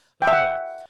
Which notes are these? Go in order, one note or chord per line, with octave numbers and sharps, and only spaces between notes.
G5
E5
F#5